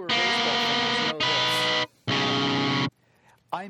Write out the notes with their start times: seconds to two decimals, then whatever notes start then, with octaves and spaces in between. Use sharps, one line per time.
0.10 A#3 B3
1.21 D#4 B4
2.08 B1 C#3